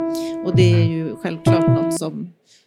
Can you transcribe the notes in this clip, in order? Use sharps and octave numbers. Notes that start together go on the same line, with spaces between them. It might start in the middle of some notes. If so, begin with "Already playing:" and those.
Already playing: E4
A#2
A2
A#2 E4
B2